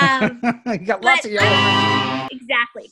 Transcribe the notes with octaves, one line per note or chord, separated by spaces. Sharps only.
G#2 C3 G4 B5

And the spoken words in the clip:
Um, you got lots of yellow a- bridges. exactly.